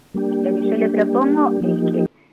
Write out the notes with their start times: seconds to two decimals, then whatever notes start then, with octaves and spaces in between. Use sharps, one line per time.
0.14 G3 A#3 D4 G4
1.60 F3 A#3 D#4 G4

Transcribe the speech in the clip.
lo que yo le propongo es que